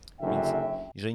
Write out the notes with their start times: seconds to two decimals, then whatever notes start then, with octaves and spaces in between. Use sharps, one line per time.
0.18 F#1 F#2 D3 E5 G5